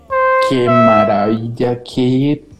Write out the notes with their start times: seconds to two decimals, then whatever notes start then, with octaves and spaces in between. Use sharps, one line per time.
0.12 C5
0.68 E5